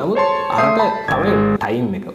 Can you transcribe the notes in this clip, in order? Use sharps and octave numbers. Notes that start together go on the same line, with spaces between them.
C5 C#5 A5 C6
A3 E5 C6 D#6 G6 C7
A5 B5
G#1 G#6
G#1 G#3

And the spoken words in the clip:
නමුත් අරක තමයි ටයිම් එක.